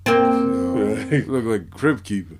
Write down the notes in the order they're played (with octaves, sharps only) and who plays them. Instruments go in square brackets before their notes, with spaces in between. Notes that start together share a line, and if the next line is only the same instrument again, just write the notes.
[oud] A#3 C4